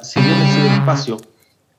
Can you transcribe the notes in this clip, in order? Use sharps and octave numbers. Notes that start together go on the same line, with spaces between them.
C#3 G3